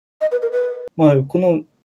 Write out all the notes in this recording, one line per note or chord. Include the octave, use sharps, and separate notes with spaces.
D#5
B4
A#4
B4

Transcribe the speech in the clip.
まあこの